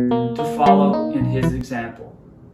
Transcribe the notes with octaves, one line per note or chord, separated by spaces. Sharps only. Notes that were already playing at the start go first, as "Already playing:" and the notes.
Already playing: B2
A#3
A#3
G3 A#3
D#4
B1
E3